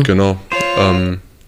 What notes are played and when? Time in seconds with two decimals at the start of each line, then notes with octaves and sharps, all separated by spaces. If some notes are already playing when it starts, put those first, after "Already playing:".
0.52 F4 C5 C#5 F7